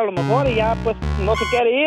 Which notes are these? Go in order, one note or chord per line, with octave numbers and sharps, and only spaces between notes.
C#3
B1
D2
C6 C#6 F#6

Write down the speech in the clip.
a lo mejor y ya pues no se quiere